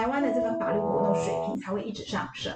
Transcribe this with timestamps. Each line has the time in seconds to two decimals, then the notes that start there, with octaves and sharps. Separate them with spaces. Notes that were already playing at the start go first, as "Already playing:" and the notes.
0.19 E4
0.66 E2